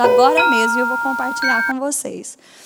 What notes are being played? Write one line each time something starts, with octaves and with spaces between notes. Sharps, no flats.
B4
A#5 F6 D#7
G6 C#7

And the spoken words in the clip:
agora mesmo e eu vou compartilhar com vocês.